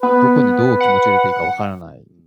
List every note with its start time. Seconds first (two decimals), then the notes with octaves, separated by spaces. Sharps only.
0.03 B3 B4
0.81 F#5